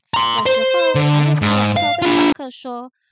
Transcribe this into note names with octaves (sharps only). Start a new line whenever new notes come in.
A#5 C6
C5
D3
G#2
F5
D4 F4